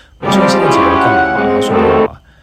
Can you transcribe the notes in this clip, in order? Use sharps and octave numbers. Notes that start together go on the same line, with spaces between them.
F3 G3 G#3 C4 G4 D5
C#4 E4 F4 G4 G#4
F#5
G#3 C4
D#3 G3 A3 C4 F#4 A4